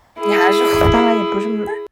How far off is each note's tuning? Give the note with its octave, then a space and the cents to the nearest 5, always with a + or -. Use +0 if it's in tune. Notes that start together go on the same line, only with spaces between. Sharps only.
E4 +15 G#4 +0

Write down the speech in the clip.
你还是会当然也不是，